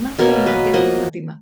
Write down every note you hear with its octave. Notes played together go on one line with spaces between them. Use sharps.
B2 A#3 A#4 C#5
B4 D#5
F3 A#3 D#5 F#5